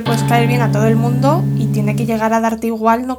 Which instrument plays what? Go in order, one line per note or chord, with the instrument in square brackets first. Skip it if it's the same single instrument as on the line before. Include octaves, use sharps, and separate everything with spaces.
[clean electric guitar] C#2 C#3 G3 A4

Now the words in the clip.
puedes caer bien a todo el mundo y tiene que llegar a darte igual no